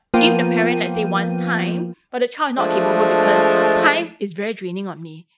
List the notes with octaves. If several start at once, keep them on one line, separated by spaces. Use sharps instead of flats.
F3 A#3 B3 F4 G5 D#7
F3 G#3 A3 D4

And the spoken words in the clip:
if the parent, let's say, wants time, but the child is not capable because time is very draining on me.